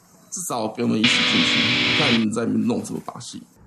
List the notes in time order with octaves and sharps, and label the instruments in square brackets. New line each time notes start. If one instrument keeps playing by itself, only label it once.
[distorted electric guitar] B2 D3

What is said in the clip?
至少给我们一席进去，我看你们在弄什么把戏。